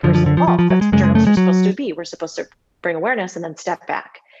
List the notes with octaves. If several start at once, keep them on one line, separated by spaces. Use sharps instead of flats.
F#2 D3 F3
F3
D3
F3
F3
F3
F#3
G#3
F#2 C#3 G#3
G#3
A3
G#3
F#3